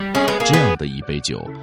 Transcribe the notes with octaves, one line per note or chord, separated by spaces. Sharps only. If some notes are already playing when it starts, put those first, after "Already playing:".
Already playing: G3
C#4 G#4
B3
A#3 G#4
B3